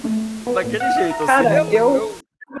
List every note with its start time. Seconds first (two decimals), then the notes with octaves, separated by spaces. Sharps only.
0.05 A3
0.47 B3
0.64 A#2
0.80 F#5
0.97 E5
1.11 A#5
1.44 E3
1.75 A#4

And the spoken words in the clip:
daquele jeito, assim. Cara, eu-